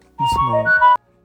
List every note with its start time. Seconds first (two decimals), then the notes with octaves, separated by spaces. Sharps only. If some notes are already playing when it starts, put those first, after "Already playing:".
0.20 A#5
0.37 C#6
0.52 D#5
0.65 F#6
0.81 B5